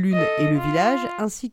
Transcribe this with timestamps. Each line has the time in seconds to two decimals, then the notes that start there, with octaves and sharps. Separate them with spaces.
0.13 A4 D#5
0.56 F4